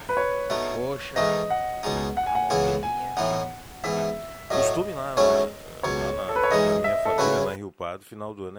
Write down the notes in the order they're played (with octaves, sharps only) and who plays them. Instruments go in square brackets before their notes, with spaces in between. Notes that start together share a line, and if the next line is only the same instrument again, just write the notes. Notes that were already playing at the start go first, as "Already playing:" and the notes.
[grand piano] B4
C#5
[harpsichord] B2 A3 D#4
[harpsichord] G#2 E3 A3 D#4 [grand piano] D#5
[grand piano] F#5
[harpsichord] C#2 B2 G#3 D#4
[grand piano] F#5
G#5
F#5
[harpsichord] C#2 C#3 E3 B3 E4
[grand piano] G#5
[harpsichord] A2 E3 B3 D#4 [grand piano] F#5
[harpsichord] G#2 E3 B3 [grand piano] E5
[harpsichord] A2 F#3 A3 [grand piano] D#5
[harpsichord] G#2 F#3 A3 C#4 E4
[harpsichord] C#2 B2 F#3 [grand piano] C#5
[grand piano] A4
B4
C#5
[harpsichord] G#2 E3 G#3 D#4 [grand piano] D#5
[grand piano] E5
A4
[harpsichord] C#3 F#3 C#4 E4 [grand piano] B4